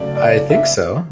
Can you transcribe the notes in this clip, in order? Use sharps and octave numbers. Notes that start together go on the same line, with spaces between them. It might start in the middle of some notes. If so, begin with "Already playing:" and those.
Already playing: C#3 F#3 A3 D5
D5
E5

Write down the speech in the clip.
I think so.